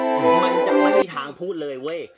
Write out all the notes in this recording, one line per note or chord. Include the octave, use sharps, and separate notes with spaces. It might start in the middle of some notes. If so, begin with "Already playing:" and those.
Already playing: C4 E4 A4
B4
D4 G4 C5